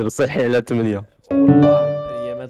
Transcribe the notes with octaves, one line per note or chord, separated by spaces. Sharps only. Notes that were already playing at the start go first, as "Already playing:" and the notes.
C#4
D3
D5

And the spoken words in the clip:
الصحي على 8 والله يمات